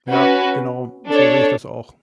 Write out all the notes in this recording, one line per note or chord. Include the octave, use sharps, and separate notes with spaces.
C#4 F#4 B4
D4 A4 C#5